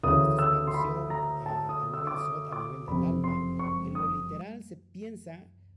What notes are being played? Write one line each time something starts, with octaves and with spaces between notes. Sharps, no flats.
D2 C#3 E3 D#6
E6
C6
B5
A#5
A5
D#6
E6
D6
D#6
D6
F#1 F2 C3 B5
C6
C#6
D#6